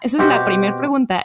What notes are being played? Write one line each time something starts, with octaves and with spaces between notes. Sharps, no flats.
B2 C4 F#4 G4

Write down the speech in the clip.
Esa es la primera pregunta.